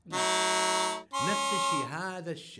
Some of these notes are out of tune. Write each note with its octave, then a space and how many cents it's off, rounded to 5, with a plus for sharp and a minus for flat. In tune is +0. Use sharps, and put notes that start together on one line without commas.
F#3 +10 A3 +0 E4 -45
C#4 +0 C6 +35